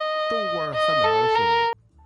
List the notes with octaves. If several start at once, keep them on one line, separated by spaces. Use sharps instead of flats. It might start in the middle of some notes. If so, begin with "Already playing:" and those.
Already playing: D#5
D#5
A4
A#4